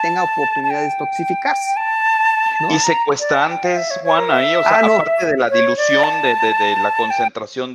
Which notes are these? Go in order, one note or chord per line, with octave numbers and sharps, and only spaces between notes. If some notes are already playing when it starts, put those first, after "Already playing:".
Already playing: A5
A5
G5
A5
A#5
D5
A5
G5
F5
E5
C#5
C#5
A#4
E5
C#5
D5
A5
G5